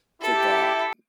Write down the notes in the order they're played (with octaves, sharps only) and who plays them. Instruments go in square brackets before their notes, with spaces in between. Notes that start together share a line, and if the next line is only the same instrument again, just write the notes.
[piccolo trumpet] E4 [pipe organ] G4 [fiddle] A4